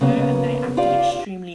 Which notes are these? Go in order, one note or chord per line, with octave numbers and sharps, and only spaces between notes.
C#3 A#3 B3
F4 G4 D5 F5